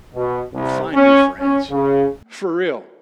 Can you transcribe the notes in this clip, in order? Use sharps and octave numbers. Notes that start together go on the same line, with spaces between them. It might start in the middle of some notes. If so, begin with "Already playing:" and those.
B2
C2
C#4
C#4
C#3